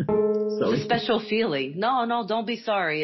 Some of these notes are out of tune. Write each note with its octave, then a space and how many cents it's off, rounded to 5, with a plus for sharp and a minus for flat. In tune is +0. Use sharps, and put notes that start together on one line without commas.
G#3 +30 A4 +0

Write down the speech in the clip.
Sorry. It's a special feeling. No, no, don't be sorry.